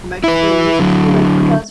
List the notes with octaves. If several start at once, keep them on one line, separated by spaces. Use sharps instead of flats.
E4 B4
D3 F#3